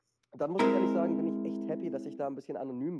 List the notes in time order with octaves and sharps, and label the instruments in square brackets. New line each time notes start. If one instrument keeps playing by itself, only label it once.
[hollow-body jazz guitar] G#3 C4 E4 A#4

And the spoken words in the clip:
dann muss ich ehrlich sagen, bin ich echt happy, dass ich da ein bisschen anonym